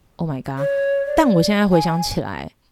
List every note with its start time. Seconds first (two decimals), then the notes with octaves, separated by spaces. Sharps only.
0.59 C#5
1.06 D5
1.72 G#5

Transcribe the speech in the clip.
，Oh my god！但我现在回想起来，